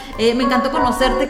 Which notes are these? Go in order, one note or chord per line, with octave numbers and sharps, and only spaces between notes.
D5 C6
C#4 C#5
B4 F#5 G5 A#5
C#4 F#4 C5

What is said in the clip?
me encanta conocerte.